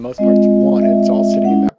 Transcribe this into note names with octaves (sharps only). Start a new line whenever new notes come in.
G#3 C4 F4 D#5
E5
G#3 C#4 E4 F#5